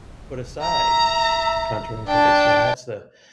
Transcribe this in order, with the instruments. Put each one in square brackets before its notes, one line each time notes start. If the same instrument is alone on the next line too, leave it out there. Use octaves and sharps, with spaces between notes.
[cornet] E5 [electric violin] A#5
[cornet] D4 [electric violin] G5 A5